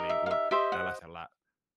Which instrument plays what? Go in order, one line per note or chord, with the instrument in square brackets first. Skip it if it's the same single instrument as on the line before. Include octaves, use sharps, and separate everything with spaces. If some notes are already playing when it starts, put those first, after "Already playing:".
Already playing: [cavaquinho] D#4 G4 A#4 D#5
E5
F5
E5
G4 C5 D#5 E5
F#5